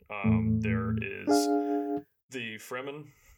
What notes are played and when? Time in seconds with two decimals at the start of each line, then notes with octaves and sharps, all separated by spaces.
0.24 E2 A2 A3
1.27 D4 G#4 F5